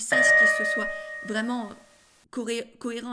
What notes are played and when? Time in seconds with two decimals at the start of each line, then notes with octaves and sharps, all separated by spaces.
0.12 D5 D#5